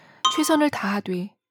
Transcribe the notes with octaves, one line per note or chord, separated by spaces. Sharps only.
C6 D#6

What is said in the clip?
최선을 다하되